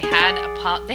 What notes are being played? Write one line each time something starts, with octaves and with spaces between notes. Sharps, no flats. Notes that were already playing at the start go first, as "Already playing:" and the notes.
G#4
D5
F#5